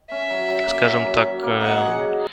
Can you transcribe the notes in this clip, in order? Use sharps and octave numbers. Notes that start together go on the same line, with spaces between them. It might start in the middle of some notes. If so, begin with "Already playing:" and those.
C#4 E5
F#3
F#3
A#3
C#4
F#3
F#3
A#3
D#4 F#5
G#4
F#3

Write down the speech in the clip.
скажем так, э,